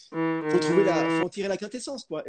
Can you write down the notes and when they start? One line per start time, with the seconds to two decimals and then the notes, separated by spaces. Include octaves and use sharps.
0.14 E3
0.44 D#3
0.72 E3